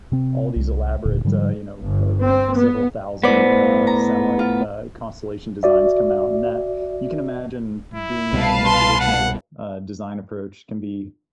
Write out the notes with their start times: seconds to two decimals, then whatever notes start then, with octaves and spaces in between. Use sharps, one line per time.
0.12 C3 C4
0.56 C2
1.05 E1 D2 A#2
1.25 G#2 D3 F3 G3
1.82 G1
2.23 C4
2.57 B3
3.24 A2 B3 C5 D5
3.87 A#5
4.39 F4
5.63 F#4 D5 E5
7.94 E4
8.33 C2 B2 G3 B4 F5 A5
8.66 C6
9.00 F#5